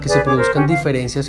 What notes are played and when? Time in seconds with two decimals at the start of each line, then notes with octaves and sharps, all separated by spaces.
0.08 G#4 B4 D5
0.26 G#4 C#5 D6
0.38 A#4 C5
0.55 C#4 G4
0.69 F5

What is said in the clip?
que se produzcan diferencias